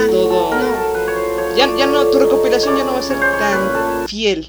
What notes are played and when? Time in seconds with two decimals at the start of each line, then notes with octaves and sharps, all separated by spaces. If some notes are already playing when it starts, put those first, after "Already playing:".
Already playing: A2
0.08 F#3
0.30 A4
0.52 F#3 A#4
0.74 A4
0.94 F3 B4
1.08 C#5
1.16 C5
1.38 F3 C#5
1.60 D5
1.80 D3 C#5
2.24 D#4
2.63 C#3 C#5 D5
3.10 C#3 C#5
3.21 C5
3.33 C#5
3.52 A#2 B4
3.75 A4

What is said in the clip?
Ajá, todo. No, Ya, ya no, tu recopilación ya no va a ser tan fiel.